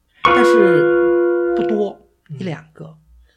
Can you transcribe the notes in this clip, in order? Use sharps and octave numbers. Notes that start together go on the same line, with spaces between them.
F4 B4 C#6